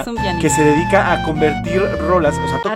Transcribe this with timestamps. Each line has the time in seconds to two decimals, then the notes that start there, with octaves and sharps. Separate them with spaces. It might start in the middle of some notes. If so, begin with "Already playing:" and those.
0.17 C#2 B2 G3 A5
0.47 C#2 C3 D#3 A5
0.77 A#1 A#2 G3 A#3
1.07 B1 A2 F3 G5
1.37 A#1 A2 F#3 A#3 F#5
1.66 B1 A#2 G3 D5
1.96 D#2 D#3 G3
2.26 E1 E2 C3 E3 A#4